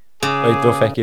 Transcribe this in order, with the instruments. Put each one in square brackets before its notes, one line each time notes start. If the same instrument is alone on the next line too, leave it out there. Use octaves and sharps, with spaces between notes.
[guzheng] C#3 [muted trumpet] G#4 [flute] D6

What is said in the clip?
Og jeg, da fikk